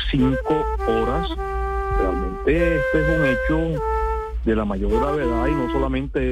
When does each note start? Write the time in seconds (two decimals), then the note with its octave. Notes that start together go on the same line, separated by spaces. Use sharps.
0.19 A4
0.31 C5
0.43 A4
0.78 G4
1.28 E4
1.36 G4
2.55 C5
3.72 C5
3.77 A4
4.90 A4
5.05 G4
5.19 E4